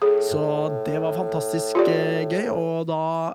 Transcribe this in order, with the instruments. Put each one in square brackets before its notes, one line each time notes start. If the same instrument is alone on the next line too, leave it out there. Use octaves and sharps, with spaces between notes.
[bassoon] A2 [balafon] G#4
[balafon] F4 G4 D5